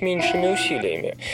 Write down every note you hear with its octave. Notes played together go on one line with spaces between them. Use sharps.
E4 F4 F#5